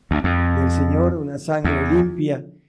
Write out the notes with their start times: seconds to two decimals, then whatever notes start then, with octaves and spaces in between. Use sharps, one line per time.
0.11 D2
0.24 F2
1.64 E2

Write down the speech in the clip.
del Señor, una sangre limpia